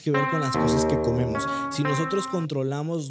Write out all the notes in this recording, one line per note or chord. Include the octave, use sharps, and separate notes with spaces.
C4
D#2
C#4
C4